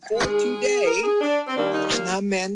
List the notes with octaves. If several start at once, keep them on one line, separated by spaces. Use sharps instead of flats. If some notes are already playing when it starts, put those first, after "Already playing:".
D#2 D#3 G#3 G#4
A#4
G#4
D4
C4
D#2 D#3 G3 A#3 D4
D#4
A#3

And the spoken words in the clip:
for today. Ewan namin